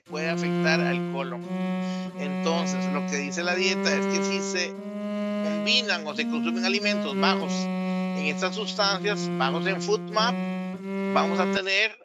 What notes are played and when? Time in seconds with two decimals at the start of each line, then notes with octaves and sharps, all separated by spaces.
0.11 F3
1.46 F#3
2.12 F#3
3.45 G3
4.79 G#3
6.13 A#3
6.79 G#3
7.14 G3
7.47 F#3
8.80 F3
10.14 F#3
10.81 G3